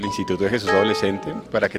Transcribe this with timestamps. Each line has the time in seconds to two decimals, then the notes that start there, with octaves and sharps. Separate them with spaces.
0.03 B5
0.67 A4 D#5 G#5